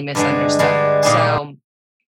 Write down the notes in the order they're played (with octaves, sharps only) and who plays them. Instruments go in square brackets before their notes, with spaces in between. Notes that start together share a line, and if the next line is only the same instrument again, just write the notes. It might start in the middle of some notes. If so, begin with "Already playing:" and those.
[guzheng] G2 D3 G#3
G2 D3 G#3
A#2 G3 A#3 D#4 G#4